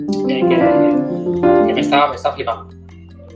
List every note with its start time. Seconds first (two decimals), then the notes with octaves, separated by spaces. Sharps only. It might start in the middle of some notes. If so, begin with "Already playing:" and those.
Already playing: D3
0.08 G3
0.24 C4
0.41 F3 F4
0.51 E4
0.58 D3 D4 F4
0.76 D3
0.92 C4
1.09 F3
1.26 F3
1.43 D4 F4 G4
1.60 A3
1.77 D3